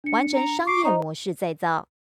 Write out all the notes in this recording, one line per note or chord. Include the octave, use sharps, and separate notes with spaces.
D4 C#7
A#5
C#6 D6 C7
D#4 C5 D#5 A#5